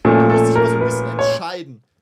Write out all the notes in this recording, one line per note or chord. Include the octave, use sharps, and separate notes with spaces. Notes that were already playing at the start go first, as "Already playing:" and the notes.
A#2 F3 A3 C#4 A4
A4
A#4
B4
C#5